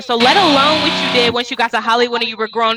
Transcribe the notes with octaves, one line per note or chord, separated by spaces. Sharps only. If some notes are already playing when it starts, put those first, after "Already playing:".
F#2 B2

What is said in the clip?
So let alone what you did once you got to Hollywood and you were grown,